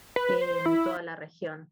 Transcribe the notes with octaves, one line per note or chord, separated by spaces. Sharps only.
B4
C5
E4